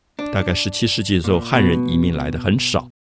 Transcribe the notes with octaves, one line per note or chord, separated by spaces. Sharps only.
D4
A#2
B2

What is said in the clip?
大概十七世纪的时候汉人移民来的很少，